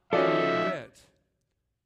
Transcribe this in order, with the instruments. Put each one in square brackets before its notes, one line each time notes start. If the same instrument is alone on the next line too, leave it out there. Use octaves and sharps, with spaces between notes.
[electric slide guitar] F3 D#4 [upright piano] C#4 F#4 D5 [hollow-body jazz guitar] F4 A4 [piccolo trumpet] E5